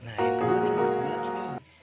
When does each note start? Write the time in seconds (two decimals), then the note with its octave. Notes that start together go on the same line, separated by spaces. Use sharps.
0.18 A#2 F#4 A#4
0.41 A#1 G#4
0.48 F#4
0.63 G#3
0.78 F#4 A#4